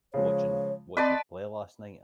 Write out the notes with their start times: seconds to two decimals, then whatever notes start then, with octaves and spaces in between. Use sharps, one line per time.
0.14 C#3 F3 G#3 C#5
0.97 C4 B4 D5 D#5 A5 B5 C6